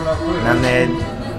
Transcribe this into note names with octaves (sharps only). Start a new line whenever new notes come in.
E4 B5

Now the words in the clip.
Men eh,